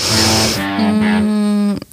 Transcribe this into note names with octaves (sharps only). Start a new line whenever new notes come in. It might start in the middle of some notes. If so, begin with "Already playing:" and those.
A2
G2
F#2